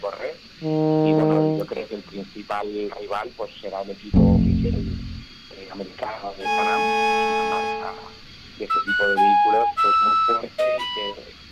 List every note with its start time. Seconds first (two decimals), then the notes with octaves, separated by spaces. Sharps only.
0.64 D#3
4.14 E1 A#1 F2 A3
6.43 A3 G#5
8.69 E6
8.87 F#6
9.16 G#5
9.76 E6
10.58 D#5
10.78 B5